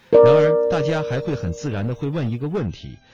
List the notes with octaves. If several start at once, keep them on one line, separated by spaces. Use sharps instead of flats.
A#4 D5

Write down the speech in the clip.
然而，大家还会很自然的会问一个问题：